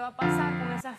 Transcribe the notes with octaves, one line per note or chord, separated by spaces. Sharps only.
F2 D3 F3 F4